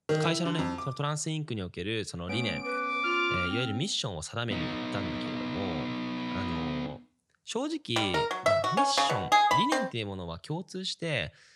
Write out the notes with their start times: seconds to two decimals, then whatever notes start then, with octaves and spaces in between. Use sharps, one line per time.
0.09 D#3
0.24 E4
0.45 D3
0.59 F2
0.78 D6
2.29 A3 B3 C#4 D7
2.64 B4 D6
3.04 F4 F6
3.47 C4
4.51 B3 D#4
7.96 G3
8.14 A#4
8.31 F#3
8.46 E5
8.64 F#4
8.77 C#4
8.98 C#3
9.10 B2
9.32 G#4
9.51 B5
9.72 C4